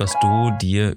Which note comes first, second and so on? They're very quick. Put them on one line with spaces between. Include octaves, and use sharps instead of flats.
C#5 B5 G#5 F5